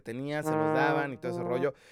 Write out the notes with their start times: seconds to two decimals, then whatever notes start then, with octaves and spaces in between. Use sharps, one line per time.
0.44 D#3
1.24 F3